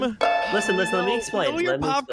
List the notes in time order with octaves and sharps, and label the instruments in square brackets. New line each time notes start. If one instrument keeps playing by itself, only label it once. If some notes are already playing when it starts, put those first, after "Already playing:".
[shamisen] C#5 E5 F5 [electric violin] A5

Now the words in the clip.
Tim, Listen, oh, listen, let me oh, explain. Know your Let me explain.